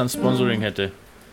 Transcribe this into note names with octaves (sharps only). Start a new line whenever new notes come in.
G3 A#3 D4 D#4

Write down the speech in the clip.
an Sponsoring hätte,